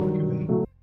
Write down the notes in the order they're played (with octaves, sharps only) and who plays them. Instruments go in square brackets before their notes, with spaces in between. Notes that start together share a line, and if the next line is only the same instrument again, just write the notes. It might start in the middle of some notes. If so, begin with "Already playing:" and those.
Already playing: [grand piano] G2 D#3 F#3
C#3 F#3 A3